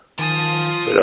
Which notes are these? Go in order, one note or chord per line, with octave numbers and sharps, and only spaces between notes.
D#3 F4 G#5 A5 D#6 A6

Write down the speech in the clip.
pero